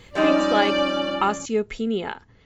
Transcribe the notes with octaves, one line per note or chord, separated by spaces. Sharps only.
F3 G3 C#4 D#4 D5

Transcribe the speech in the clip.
Things like osteopenia,